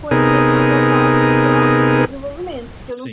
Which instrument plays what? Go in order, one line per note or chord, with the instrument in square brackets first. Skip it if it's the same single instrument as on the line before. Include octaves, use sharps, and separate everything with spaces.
[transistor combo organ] C3 B3 D#4 G#4 A#4